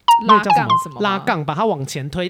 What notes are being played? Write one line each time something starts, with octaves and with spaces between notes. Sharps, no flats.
A#5
C6
G#5
C6